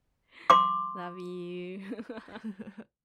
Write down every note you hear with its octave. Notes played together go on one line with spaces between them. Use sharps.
C6 D6